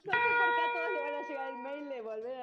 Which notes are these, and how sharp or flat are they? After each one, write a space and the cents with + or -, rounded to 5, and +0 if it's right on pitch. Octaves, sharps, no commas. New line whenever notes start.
A#4 +40